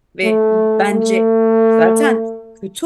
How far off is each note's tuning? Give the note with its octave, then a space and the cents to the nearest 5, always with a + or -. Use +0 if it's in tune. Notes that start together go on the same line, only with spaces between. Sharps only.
A3 -15
A3 +35